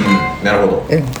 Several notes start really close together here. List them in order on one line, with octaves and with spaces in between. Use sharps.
C6 F#5 C5